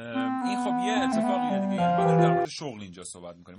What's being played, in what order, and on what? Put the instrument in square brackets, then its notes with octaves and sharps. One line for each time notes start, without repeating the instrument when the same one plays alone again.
[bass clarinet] C4
B3
B3
[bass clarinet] C4 [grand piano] G5
[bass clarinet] A3
B3
G3
[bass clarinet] F3 [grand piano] F5
[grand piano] G4
[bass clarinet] E3
[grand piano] F4